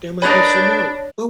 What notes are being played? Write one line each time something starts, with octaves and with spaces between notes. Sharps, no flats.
D4 D#4 A#4 B4 C#5 G#6 A#6